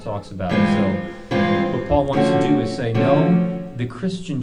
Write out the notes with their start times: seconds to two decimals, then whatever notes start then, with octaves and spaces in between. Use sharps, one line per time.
0.49 G2 E3 G#3 C4 F4
1.31 G2 E3 G#3 C4 F4
2.13 D3 F3 A3 C#4 F#4
2.94 D3 F3 A3 C#4 F#4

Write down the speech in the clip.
talks about. And so, what Paul wants to do is say, no, the Christian